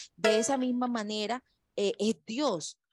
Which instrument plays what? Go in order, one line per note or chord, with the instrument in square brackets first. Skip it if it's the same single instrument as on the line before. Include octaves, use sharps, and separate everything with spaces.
[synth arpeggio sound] A#4 E5 G#6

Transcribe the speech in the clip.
De esa misma manera eh, es Dios.